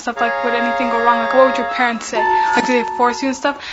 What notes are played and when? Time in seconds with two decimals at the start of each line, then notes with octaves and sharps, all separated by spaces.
0.17 G#4 C#5 F5 A#5
1.69 E6
2.15 F#4 A5 A#5 A6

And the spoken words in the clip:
stuff, like would anything go wrong? Like what would your parents say? Like do they force you and stuff?